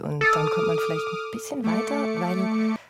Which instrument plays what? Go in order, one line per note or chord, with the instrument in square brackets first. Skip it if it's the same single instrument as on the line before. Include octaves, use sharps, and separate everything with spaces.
[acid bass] A4 [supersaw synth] D6 D#6 F6
[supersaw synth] A3 D6 C#7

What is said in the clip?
Und dann kommt man vielleicht ein bisschen weiter, weil